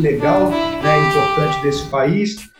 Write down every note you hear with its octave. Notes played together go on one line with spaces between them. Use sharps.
D4
E4
G4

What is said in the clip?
legal né, importante desse país,